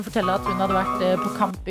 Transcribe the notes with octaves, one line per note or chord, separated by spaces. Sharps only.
B2 C#6 D#6
B2 C6 D6
B2 D6 E6
C#6 D#6
G#3
G#3 C#6 D#6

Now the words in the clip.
jo fortelle at hun hadde vært eh, på kamp